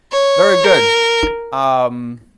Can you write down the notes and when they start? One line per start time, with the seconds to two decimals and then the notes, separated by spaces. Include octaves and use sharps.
0.13 C#5
0.65 A#4